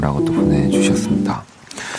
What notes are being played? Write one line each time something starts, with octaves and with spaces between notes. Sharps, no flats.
E3
G3 D4 F4 B4
E3
G3 D4 F4 B4
A2
G3 D4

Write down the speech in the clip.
라고 또 보내주셨습니다.